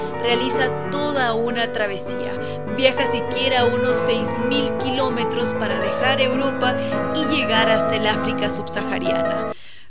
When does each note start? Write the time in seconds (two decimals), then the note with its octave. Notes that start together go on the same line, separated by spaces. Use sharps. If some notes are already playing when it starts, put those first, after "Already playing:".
Already playing: D3 F#3 A#3 A4
0.14 A#4
0.24 F#3 A#3
0.34 A#4
0.50 A4
0.54 D3 G#4
0.84 F#3 A#3
1.15 D3
1.45 G3 B3
1.75 D3
2.06 G3 B3
2.36 D3
2.67 G3 B3
2.97 D3 A#4
3.27 G3 B3
3.58 A2 B4
3.78 B4
3.88 E3 A3
3.98 C5
4.19 A2
4.28 A#4
4.39 B4
4.49 E3 A3
4.79 A2 G4
5.00 A4
5.09 E3 A3
5.20 A4
5.40 A2 B4
5.55 C5
5.70 E3 A3 C#5
5.81 D#5
5.85 D5
6.01 A2 C#5
6.21 C5
6.31 E3 G#3 C4
6.41 B4
6.62 A2 C#5
6.92 E3 G#3 C4 D#5
7.23 A2 D#5
7.42 D#5
7.53 E3 G#3 C4 D#5
7.63 E5
7.84 A2
8.14 E3 G#3 C4
8.44 E3
8.74 A3 C4
9.05 E3 E5
9.25 D#5
9.36 A3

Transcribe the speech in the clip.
realiza toda una travesía, viaja siquiera unos seis mil kilómetros para dejar Europa y llegar hasta el África subsahariana.